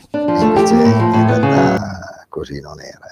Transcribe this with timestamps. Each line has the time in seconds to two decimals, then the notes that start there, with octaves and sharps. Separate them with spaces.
0.14 D4
0.28 F3
0.41 A3
0.56 G4
0.70 A#3
0.85 A2
1.00 F3
1.13 A2
1.28 B3
1.43 C#3
1.57 F#3